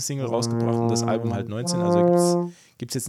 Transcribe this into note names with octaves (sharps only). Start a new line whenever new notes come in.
A#2
F3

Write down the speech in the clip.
Single rausgebracht und das Album halt 19. Also gibt es jetzt